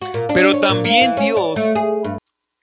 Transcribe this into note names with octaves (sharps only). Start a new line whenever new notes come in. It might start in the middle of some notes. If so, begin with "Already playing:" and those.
F#4
A#2
D4
C#4
A#2
A#3
E3
C#4
D5
A3
G#4
G2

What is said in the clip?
Pero también Dios